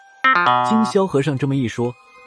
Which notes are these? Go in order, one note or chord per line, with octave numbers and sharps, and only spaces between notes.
C4
F3
B2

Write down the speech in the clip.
经萧和尚这么一说，